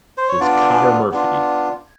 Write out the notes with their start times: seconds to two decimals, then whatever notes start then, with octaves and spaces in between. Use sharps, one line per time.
0.17 C5
0.29 C#5
0.40 B3 D4 F4 D5
1.12 B3 D4 F4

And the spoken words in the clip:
is Connor Murphy.